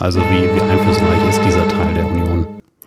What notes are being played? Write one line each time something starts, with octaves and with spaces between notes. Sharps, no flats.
G#2 G3 G#3 A4